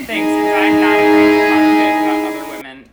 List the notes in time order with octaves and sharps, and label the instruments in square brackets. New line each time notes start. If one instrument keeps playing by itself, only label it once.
[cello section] D#4 E4 G#4